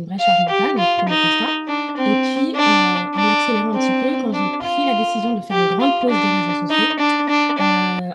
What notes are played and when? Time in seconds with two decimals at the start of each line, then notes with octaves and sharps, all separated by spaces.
0.20 F5
0.49 G4
0.78 F4
1.09 D#4
1.68 D4
1.97 C4
2.56 D4
3.15 D4
3.74 C4
4.33 D4
4.63 F4
5.51 G4
5.81 F4
6.10 D4
6.70 D#4
6.99 D4
7.29 D4
7.58 D4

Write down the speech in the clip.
une vraie charge mentale, donc premier constat, et puis, euh, en accélérant un petit peu, quand j'ai pris la décision de faire une grande pause des réseaux sociaux, euh,